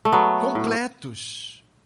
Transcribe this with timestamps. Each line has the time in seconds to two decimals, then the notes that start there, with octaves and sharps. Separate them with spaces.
0.05 A3
0.12 F#3 B3
0.55 A2